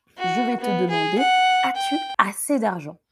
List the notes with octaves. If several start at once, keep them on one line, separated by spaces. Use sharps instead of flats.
F#4
B3
G#4
F#5
G5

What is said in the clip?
Je vais te demander, as-tu assez d'argent?